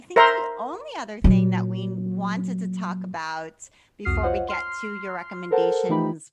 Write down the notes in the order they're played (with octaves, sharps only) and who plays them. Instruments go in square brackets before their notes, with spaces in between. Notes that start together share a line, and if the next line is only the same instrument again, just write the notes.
[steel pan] A#4 C5 E5 A#5 C6
[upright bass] A#2 F#3
[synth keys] C2 F2 F#4 D#6 F6 C7
F4 C5 C#5 D#5 F#5
C6 F6 C7
A4 A#4 C5 F#5 A5
E3 A3 D#4 G4 G5 B5